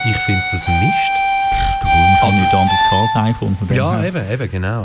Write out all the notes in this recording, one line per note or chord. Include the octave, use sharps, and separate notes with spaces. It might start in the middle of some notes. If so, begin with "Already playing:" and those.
Already playing: F#5
G5
G5
G5
A5